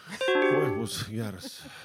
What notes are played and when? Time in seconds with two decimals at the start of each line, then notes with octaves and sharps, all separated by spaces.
0.21 C5
0.28 F#4
0.35 D4
0.42 G4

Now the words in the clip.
Oi, bus geras